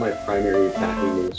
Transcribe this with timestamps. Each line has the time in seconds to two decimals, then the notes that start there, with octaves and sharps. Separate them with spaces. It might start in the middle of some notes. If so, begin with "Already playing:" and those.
Already playing: E5 F5
0.11 E5
0.32 F5
0.54 D5
0.75 A3 E5
0.97 C5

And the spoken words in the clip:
my primary attacking moves